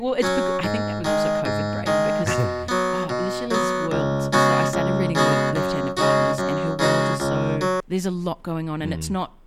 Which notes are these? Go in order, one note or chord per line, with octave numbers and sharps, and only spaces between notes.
F#3 C#4
G#2
D#3 G#3
G#2
D#3 G#3
B2
F#3 B3
B2
F#3 B3
C#2
C#3 G#3 B3 F#4
C#2
C#3 G#3 B3 F#4
F#2
C#3 G#3 D#4 F#4
F#2
C#3 G#3 D#4 F#4
C#2
F#3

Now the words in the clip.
Well, it's bec- I think that was also COVID brain because uh, Ursula's world. So I started reading the Left Hand of Darkness, and her world is so. There's a lot going on, and it's not.